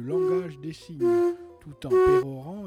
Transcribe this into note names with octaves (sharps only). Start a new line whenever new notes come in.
F#4
F4
F#4